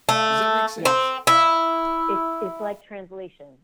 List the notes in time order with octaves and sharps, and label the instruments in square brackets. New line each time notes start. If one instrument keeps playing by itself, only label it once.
[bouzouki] A3
C4
E4